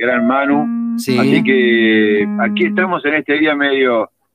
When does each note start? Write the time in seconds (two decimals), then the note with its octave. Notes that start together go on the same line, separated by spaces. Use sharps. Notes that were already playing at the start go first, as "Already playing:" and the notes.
0.11 E5
0.52 A#3
1.09 A3
2.21 G#3